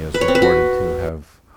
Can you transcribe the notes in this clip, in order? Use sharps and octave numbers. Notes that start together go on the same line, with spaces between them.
B4
C#5
C4
B4
F#4